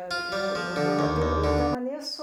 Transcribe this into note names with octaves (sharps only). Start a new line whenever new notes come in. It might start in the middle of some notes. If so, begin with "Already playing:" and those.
F4
G3
F3
D3
D#2
D#2
D3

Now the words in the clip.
eu, eu, eu, eu, permaneço